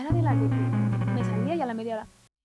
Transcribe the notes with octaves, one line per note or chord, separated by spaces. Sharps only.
A#2 D4
C#4
C4
G#3
G3
F#3
G3
F#3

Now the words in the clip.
era de las de que me salía y a la media hora,